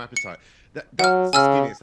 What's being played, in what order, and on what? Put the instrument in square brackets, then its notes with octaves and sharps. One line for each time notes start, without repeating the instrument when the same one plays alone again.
[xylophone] C#7
[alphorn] F#3 [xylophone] F#5 F6
[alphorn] C#3 [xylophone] G#5 E6 F6